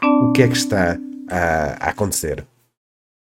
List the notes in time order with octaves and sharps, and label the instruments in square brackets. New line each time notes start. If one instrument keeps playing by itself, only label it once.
[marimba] C4 D4 D5 A5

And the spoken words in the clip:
o que é que está a, a acontecer.